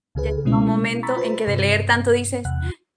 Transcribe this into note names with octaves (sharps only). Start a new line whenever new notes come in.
C#2 C#3 G#4 B4
B2 G#3 C#4 E4
A#5 B5 C#6 E6 A6 B6
F4 B4 C5
G2 C3
E2 C3 F#5 F#6